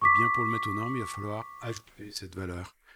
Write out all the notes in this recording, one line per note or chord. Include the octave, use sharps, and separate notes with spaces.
C#6 D6 B6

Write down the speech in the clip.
Et bien, pour le mettre aux normes, il va falloir ajouter cette valeur.